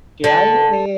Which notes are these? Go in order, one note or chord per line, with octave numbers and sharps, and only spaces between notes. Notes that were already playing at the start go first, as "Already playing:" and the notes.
D3